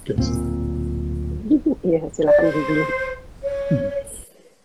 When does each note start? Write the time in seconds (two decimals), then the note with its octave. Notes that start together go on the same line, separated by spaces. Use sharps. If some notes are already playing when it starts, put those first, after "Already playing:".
0.16 D1 A#2 C4
2.26 D5
2.42 C5
3.44 C#5